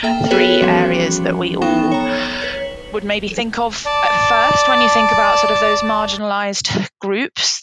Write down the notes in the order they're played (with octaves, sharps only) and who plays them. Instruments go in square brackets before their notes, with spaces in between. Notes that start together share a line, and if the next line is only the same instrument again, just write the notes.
[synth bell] A#3 A4 E5 G5
B3 F#4 G#4 A4 B4 C#5
E3 F3 G3 C#4 F#4
B3 D#4 A4 G5 C#6 E7
C#5 A#5
B4 C#5
[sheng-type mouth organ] D5 A5